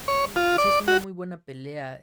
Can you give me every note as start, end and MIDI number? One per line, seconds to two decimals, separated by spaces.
0.08 0.25 73
0.36 0.57 65
0.58 0.79 74
0.88 0.97 66